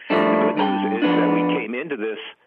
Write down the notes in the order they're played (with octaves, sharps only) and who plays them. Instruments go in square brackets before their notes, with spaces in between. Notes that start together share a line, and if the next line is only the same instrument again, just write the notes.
[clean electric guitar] A2 F3 G3 A3 D4
G2 A#4 G5
F3 B3 D4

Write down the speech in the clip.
Right. The good news is that we came into this